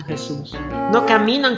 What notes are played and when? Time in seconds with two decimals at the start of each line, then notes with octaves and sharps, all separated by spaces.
0.09 A#2 C4
0.52 B1 D3 C#5
0.71 A#2 C#4
1.00 A4